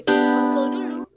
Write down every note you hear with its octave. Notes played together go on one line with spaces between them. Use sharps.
B3 D4 G4